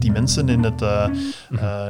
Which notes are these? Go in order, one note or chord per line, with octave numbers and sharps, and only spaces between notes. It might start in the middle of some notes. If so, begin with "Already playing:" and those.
Already playing: E2 B2
G3
C#4
D4
C#4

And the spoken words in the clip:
die mensen in het, uh, uh,